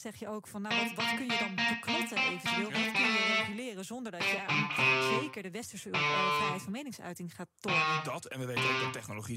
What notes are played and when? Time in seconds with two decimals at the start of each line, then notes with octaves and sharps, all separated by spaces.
0.71 A#3
1.00 A#3
1.31 A#3
1.58 A#3
1.88 A#3
2.17 C4
2.46 A#3
2.76 A3
2.96 G3
3.04 A3
4.21 G3
4.49 D3
4.79 C3
5.95 D3
7.69 D#3
8.57 C3